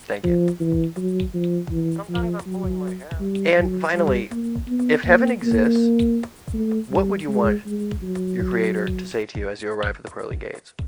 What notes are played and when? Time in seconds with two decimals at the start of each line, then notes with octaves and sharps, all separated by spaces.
0.24 F3
0.60 E3
0.97 F#3
1.34 F3
1.71 E3
2.09 F3
2.46 F#3
3.20 G3
3.56 F#3
3.94 G3
4.31 A#3
4.68 B3
5.05 A#3
5.43 A#3
6.53 A3
6.90 G3
7.28 G#3
7.66 G#3
8.02 F#3